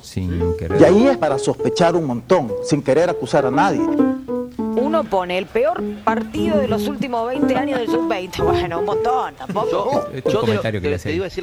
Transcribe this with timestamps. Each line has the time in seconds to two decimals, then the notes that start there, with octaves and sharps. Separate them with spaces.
0.40 A4
0.70 G#4
0.79 F4
0.88 G#4
1.00 F4
1.30 G#4
1.59 A4
2.49 B4
3.09 A4
3.39 G#4
3.53 D4
3.69 D4
3.78 E4
3.88 D4
3.99 C4
4.28 B3
4.59 A3
5.78 G#3
6.08 A3
6.37 G#3
6.46 A3
6.53 G#3
6.67 G#3
7.35 D4
7.42 C4
7.57 D4
7.87 E4
8.39 G#4
8.47 F4
8.76 G#4
8.91 A4
9.62 A4
9.66 B4
9.96 D5
10.26 C5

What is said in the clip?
Sin querer. Y ahí es para sospechar un montón, sin querer acusar a nadie. Uno pone el peor partido de los últimos 20 años del sub-20. Bueno, un montón, tampoco. Yo, Este es un yo te, lo- comentario que te- le te digo a decir